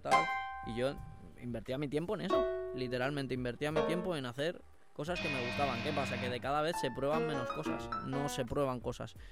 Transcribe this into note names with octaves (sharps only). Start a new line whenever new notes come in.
G5 C6
F#4 E5
A3 A4 A#4 C#5 D#5
G2 D#4
A5
A#3
C#4
D#6
A#2
E6
B3